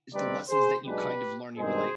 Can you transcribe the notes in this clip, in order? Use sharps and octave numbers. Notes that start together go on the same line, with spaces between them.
D2 C3 G3 C4 D#4 B4 D5
G#4 C5
B1 B2 G#3 D4 G4 B4
G2 D#3 G#3 C4 G#4 C5